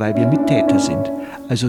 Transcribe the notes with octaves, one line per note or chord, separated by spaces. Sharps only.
E4
C#4
C#4
D4
E4
D4
C#4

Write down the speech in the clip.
weil wir Mittäter sind. Also